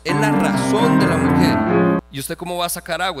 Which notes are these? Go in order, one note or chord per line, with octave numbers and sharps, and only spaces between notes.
D3
G3 A#3
C3
D#3 G3 C4
F1
F2 D3
A2
F3 G#3 C#4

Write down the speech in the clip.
Es la razón de la mujer. ¿Y usted cómo va a sacar agua?